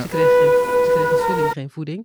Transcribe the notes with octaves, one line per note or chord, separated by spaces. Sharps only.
B4
B4
A#4